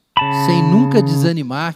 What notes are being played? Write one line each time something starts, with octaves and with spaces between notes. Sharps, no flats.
C#3 A5 B5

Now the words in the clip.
sem nunca desanimar,